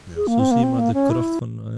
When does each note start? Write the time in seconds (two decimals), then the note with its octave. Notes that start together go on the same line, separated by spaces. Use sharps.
0.16 G#4
0.27 A#3
0.39 C4
0.51 A#3
0.63 C4
0.79 A#3
0.94 C#4
1.10 E4